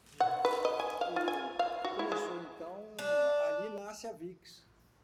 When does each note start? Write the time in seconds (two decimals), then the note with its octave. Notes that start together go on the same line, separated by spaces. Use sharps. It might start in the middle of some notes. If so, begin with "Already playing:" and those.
0.20 F#5
0.45 B4
0.65 D#5
0.80 G#5
1.01 F5
1.16 F4
1.28 G#5
1.59 F5
1.85 F#4
1.99 E4
2.12 G#3
2.99 D4